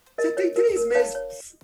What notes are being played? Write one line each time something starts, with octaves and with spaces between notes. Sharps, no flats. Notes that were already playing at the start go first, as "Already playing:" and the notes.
A#4 D#5
C#5
A#4
A#4
D#4 C#5 F5
C#5